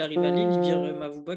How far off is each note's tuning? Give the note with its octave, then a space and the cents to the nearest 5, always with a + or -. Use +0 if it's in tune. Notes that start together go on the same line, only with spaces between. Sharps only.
F3 +20